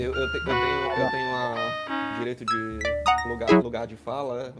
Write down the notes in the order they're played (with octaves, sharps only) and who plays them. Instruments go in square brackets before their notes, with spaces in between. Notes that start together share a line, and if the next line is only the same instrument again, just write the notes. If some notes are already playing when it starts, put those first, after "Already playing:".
[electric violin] F6
F#4 B4
A5
D#5
C#4 D#4
[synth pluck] E6 G#6
D5 B6
F#5 A#5 D#6
A#6
F#3 E4 G#4 E5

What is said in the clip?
Eu, eu, te- eu tenho, eu tenho a direito de lugar, lugar de fala?